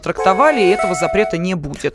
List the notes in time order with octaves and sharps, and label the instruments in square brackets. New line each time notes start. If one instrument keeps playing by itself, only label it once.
[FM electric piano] A4 C5 G#5 [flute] F#5
[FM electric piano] E5